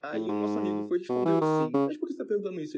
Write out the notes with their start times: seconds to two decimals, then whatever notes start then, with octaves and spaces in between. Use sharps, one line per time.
0.13 A2
0.29 G#2
1.09 B2
1.26 E3
1.41 D#3
1.74 C#3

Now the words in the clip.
Aí o nosso amigo foi respondeu assim: mas por que você tá perguntando isso?